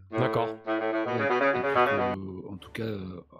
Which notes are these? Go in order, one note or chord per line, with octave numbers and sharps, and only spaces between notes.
A2
A2
A2
A2
B2
C#3
B2
C#3
B2
C#3
B2
C#3
B2